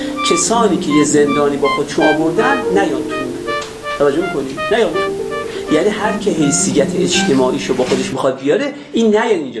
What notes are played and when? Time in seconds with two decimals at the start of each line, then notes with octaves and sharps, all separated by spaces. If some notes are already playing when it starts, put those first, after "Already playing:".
Already playing: C4 D4
0.17 D6
0.54 G3
0.67 F3
0.80 F3
0.91 D#3 C6
1.16 A3
1.28 A#3 D6
1.46 C4
1.65 C6
2.01 D#4 G5
2.19 F4
2.37 A4 D#5
2.51 A4
2.63 A#4
2.74 D#4
2.87 F4
2.98 A4
3.11 G4 D#5
3.23 F4
3.36 F4
3.43 A#4
3.47 A4 D5
3.85 D5
4.21 F5
4.58 D#5
4.95 G4 D5
5.07 G4
5.18 A4
5.31 A#4 D5
5.43 A4
5.55 G4
5.68 C4 D5
5.86 A3
6.04 G3 D#5
6.16 G3
6.29 D#3
6.41 F3 F5
6.59 G3
6.74 G3
6.77 F3
6.96 F3
7.08 F3
7.14 G3 G5
7.87 G3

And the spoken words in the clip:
کسانی که یه زندانی با خودشون آوردن نیان تو. توجه می‌کنی؟ نیان تو. یعنی هر که حیثیت اجتماعیشو با خودش می‌خواد بیاره این نه یعنی اینجا.